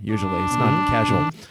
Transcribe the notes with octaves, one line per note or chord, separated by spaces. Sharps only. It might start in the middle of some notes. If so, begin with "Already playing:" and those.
D4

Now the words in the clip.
Usually, it's Mhm, not casual. mhm.